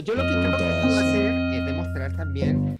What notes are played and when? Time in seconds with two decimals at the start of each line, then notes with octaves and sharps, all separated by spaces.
0.17 F2 D#5 F6
0.83 C4
2.42 G1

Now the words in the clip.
Yo lo que creo que puedo hacer es demostrar también